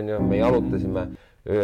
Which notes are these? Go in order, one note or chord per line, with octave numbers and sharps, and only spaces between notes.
C2 A#2 F#3 C4 D#4